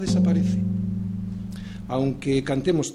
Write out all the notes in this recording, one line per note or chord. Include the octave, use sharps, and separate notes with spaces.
G#2 F#3